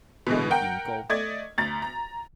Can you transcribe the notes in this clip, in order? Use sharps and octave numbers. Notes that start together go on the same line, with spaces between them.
B2 D3 E3 G#3
A#4 F#5 G5
A3 D5 D#5 G#6
D2 A#5 A6
A#5